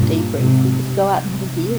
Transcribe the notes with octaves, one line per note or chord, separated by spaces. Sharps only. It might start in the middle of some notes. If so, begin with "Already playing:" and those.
Already playing: G2 A#2
G#2 C3
G#2 C3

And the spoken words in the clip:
debrief and just go out and have a beer